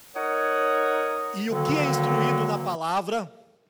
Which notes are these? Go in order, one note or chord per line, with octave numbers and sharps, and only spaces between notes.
D#4 A#4 C#5 F#5 D#6
D2 D3 D#3 F#3 A#3